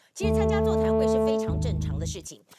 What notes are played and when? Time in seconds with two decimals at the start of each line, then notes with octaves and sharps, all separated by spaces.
0.23 D#2 A3
1.48 G#1 D#2